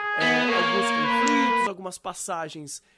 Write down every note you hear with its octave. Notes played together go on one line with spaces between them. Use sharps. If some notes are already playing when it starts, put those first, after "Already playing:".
Already playing: G#4
B3
A#3 C#5
B4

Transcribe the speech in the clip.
É, alguns conflitos, algumas passagens